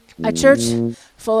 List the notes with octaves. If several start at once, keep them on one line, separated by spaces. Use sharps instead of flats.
E2
A#2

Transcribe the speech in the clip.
a church full